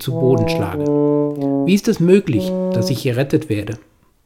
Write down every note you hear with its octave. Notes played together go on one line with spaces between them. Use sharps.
E3
D3
C#3
F#3